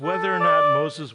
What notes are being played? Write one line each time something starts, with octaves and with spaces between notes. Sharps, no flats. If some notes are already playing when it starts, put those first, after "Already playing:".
A4
D5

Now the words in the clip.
whether or not Moses